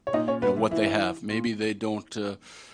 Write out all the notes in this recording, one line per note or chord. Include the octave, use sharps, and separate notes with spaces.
C#5
A#2 D#4 D#5
C#4 C#5
B3 B4
E3 E4
E3 E4
A#2